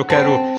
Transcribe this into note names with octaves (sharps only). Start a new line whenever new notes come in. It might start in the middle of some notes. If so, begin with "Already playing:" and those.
Already playing: F#5
C4 A5